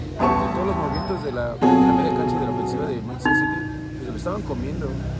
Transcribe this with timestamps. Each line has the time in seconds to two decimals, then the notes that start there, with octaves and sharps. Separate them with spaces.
0.19 D#1 A1 B3 E5 A5 C#6
1.61 B2 F#3 C4 F4 G#4 A4
3.25 D#4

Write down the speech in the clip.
porque todos los movimientos de la, de la media cancha y de la ofensiva de Manchester City pues, se lo estaban comiendo.